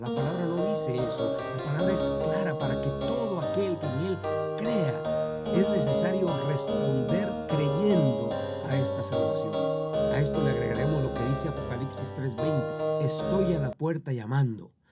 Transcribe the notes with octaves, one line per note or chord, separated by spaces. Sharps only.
A#3
C2 C4
D#3
C2 D#4
C#4
C3 G4
F4
C#2 C#4
D#4
C#4
D#3
C#2 C#4
C3 C#4
G2 D#4
G2 F4
D#3 G4
D#3 F4
D#2 D#4
D#2 G#3
A#3
G#3
C#3 G#3
C#3 G3
D#2 G#3
D#2 A#3
C#3 G3
C#3 G#3
G2 C4
G2 C#4
D#3 C#4
D#3 C#4
C#2 G#3
D#3 G#3
C#2 C4
C3 G4
G2
G2
D#3 F4
D#3
C#2 D#4